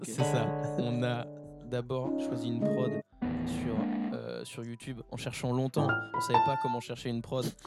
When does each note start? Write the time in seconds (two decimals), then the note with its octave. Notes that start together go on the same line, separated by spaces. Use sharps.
0.18 D3 G#3 C#5 B5
2.04 C#4 D#4 F4
2.60 D3 G#3 A3 D#5
3.22 A1 D#2 B3
3.77 G#3 A#3 C4 D4
5.77 A1
5.89 F6
6.14 B5
6.34 A5